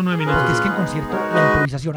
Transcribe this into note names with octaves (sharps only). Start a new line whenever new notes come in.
G#4
A#4
C#4 F4 G#4 B4
G#3 B3 D#4 G#4
G#3 D#4 F#4 A#4 C#5
B4 D#5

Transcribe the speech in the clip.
o nueve minutos, Porque es que en concierto la improvisación,